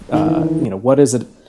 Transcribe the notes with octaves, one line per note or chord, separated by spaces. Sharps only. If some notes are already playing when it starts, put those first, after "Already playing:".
D#3
E3
D#3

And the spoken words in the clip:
Uh, you know, what is it